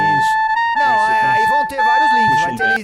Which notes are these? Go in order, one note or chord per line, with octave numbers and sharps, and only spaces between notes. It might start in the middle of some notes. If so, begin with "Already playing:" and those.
Already playing: A5
A5
A#5
A5
A5
G5